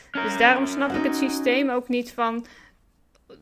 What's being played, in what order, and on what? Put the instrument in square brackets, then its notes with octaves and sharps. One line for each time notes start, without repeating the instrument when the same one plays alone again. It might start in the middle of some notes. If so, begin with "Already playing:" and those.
[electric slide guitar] C#4 A#4
[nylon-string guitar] D#4 F#4 F#5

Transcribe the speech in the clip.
Dus daarom snap ik het systeem ook niet van